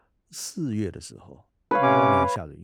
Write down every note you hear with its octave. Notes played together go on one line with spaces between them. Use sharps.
B4 C#5 F5
C3 C#4 D6